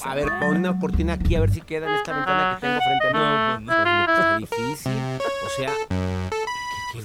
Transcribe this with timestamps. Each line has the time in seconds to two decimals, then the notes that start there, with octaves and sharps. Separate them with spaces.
0.23 G#3 C#6 D#6 A6
0.42 F#3
0.93 D2 G#3
1.20 D1 E3
1.36 G1
1.86 G#4
2.09 C4
2.26 F#3
2.63 B3
2.80 F#5
3.00 D#5
3.14 A3
3.69 E4
3.85 F4
4.07 E4
4.52 A#4
4.86 C3
5.20 C#5
5.68 A4
5.90 F#2
6.32 A4
6.47 B5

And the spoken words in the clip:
A ver, pon una cortina aquí a ver si queda en esta ventana que tengo frente a mí. No, pues no. Pues no, pues está difícil. O sea, qué, qué